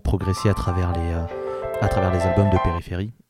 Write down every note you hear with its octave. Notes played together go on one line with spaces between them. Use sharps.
A5 D6
C6 E6
A5 D6
G5 C6
D5 G5
A4 D5
G4 C5
A4
C5 E5
C5 E5
D5 G5
D5 G5
C5 E5
E5 A5
E5 A5
E5 A5
G5 C6